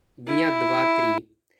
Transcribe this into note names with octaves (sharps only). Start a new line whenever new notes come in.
E4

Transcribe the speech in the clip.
дня два-три.